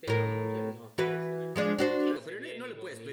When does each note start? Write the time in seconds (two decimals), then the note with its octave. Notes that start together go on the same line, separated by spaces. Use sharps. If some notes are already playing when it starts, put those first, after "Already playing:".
0.07 A2 A#4
0.98 E3 F#4 B4
1.56 F3 G#3 D4
1.79 D4 F#4 C5